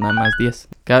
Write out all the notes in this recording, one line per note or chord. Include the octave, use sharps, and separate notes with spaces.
A#5
F#6
G5
G#6
F#6